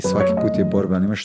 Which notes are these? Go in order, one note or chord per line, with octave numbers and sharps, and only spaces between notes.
F#2 B4
C#5
A3
D#5
F#2
F#2